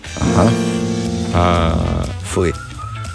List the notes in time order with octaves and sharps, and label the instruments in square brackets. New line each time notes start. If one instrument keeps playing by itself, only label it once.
[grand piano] A2 F3 A#3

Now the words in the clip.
Aha. Uh, Fuj.